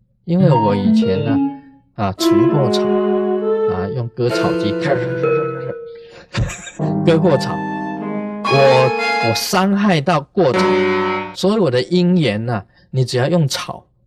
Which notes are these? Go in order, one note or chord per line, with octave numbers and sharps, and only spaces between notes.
D3
A#5
B3
A3
A#4
D3
C#4
E4 F4
G#3 F#4
A4
F3 E4 A4 B4 C5 E5 F6
A#4
G#1 G3
A5
G#3
A#3 A4 G#5 C#6
F5 G#5
G2 F#3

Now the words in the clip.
因为我以前呢，啊，除过草，啊，用割草机，割过草，我我伤害到过草，所以我的因缘呢，你只要用草。